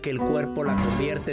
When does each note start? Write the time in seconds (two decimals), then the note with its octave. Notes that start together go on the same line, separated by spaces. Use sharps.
0.19 B3 F#4
0.66 G2
0.99 G3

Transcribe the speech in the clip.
que el cuerpo la convierte